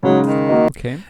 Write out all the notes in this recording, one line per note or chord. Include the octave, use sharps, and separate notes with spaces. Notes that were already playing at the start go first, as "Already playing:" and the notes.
C#3 F#3 G#3 D#4
D#3
A#3 F#4 D#5